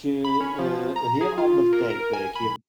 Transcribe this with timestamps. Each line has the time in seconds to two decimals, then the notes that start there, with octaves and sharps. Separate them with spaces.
0.24 B5
0.40 C#4
0.59 F3
0.96 A#5
1.21 G#4
1.38 F4
1.73 A#4
1.90 A#4
2.13 G#5
2.35 B5